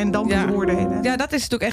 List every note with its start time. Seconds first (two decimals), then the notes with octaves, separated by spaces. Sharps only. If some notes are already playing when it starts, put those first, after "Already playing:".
Already playing: F4
0.08 C4
0.27 F#3
0.45 F#3
0.63 F4
0.81 C4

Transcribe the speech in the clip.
en dan Ja. pas oordelen. Ja, dat is het ook echt.